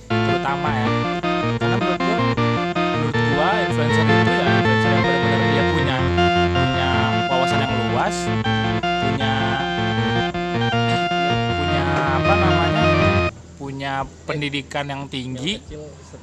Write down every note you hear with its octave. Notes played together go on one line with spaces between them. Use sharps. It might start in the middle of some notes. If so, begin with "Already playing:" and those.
A2 F4
F3
F3
A2
A#2 D4
F3
F3 D#4
A#2
A#2 F4
F3 D#4
F3 C4
A#2 C4
A#2 D4
F3
F3 D#4
A#2
A#2 A4
F3
F3
A#2
A2 A#4
F3 A4
F3 A4
A2 G4
A2 A4
F3
C5
F3 A#4
A2
F3
F2
C3
F2
F3 F5
F2
C3 F5
F2
A2
F3
F3
A2
A2
F3
F3
A2
A2 G5
F3
F3 F5
A2
A2 G5
F3
F3
A2
A#2
F3
F3
A#2
G5
A#2 F5
F3
F3
A#2
F2
D#3
D#3
F2
F2 D#5
D#3
F5
D#3
F5
F2 D#5
D5
G2 D#5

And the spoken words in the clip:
terutama ya. Karena menurut gue, menurut gue influencer itu ya influencer yang benar-benar dia punya punya wawasan yang luas, punya punya apa namanya, punya pendidikan yang tinggi.